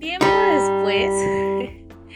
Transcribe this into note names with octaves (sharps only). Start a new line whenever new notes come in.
G3 D#4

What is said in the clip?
Tiempo después